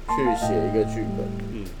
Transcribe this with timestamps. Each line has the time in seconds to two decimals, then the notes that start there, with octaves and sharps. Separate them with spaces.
0.08 A#3 A5 C6
0.25 F5 A5
0.36 F5
0.42 A2 D#5 G5
0.75 A2
1.08 G3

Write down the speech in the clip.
去写一个剧本，嗯。